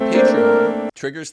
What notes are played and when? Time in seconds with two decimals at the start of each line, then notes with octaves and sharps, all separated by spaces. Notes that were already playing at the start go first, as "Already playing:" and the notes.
Already playing: A3 C4
0.14 A#3 D4 C5
0.35 A#4